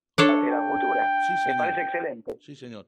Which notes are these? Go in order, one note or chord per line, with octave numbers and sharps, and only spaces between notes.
D4 A4 C#5
G5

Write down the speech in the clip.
es parte de la cultura. Sí, Me señor. parece excelente. Sí, señor.